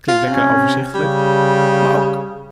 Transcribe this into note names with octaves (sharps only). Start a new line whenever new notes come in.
F4
C3 C#4
C#3 G3